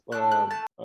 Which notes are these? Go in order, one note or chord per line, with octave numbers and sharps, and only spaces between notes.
A3 D4 A4 F#6
F#6
A3 A5